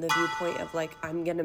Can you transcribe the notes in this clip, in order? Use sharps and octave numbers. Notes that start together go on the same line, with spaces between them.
A5 C6 D6 E6 F#6 B6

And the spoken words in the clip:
the viewpoint of like I'm going to